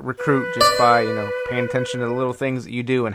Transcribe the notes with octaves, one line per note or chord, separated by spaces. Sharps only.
B4
D5